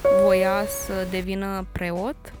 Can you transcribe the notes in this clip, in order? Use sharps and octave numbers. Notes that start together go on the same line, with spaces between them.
C#5